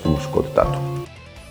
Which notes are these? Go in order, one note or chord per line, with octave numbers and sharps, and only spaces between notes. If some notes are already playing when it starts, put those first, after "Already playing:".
D3 C4 C#5
C#3 F3 C#6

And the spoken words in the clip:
τη μουσικότητά του.